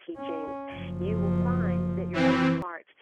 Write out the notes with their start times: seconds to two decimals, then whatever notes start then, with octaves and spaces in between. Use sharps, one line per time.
0.17 C#4
0.74 F#1 F3
2.13 E3 C4